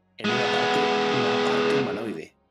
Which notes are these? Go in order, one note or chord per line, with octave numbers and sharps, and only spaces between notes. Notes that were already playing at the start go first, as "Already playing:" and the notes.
G#3 B3